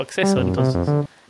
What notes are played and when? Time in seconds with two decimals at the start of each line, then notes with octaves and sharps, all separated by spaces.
0.23 G3
0.37 F#2
0.58 C3
0.74 F2
0.87 D3